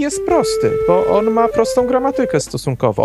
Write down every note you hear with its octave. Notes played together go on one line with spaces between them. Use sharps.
G4
A4
D5
C5
C5
B4
C5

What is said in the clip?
jest prosty, bo on ma prostą gramatykę stosunkowo.